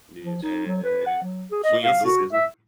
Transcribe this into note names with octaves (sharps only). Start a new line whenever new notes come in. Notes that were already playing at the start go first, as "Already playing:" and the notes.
F3
D#4
F#3
B4
F#5
F#3
G#4
D#5
F5
F#4
E5